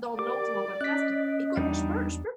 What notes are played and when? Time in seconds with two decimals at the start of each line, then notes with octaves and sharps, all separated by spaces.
0.19 G4 A#4 D5 D6
0.81 C#4 D#5 F#6 B6
1.57 E2 G3 D4 D#4